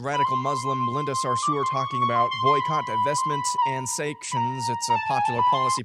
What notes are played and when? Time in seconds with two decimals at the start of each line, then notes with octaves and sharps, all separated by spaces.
0.14 B5
0.25 C6
1.43 D6
1.53 C#6
1.63 C6
1.74 C#6
2.01 C#6
2.16 C6
2.31 C6
2.46 C6
2.60 B5
2.70 C6
2.79 B5
3.18 C6
3.33 B5
3.58 B5
3.62 A#5
4.32 B5
4.37 A#5
4.90 A#5
4.96 A5
5.10 G#5
5.25 A5
5.39 B5
5.54 C6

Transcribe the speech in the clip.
radical Muslim Linda Sarsour talking about boycott, divestment, and sanctions. It's a popular policy